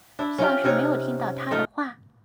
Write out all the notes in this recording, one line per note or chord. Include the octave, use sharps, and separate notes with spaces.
D4 E4
C#4 F4 G4
C3 C#4 D#4 C#5
A3 D#4 F4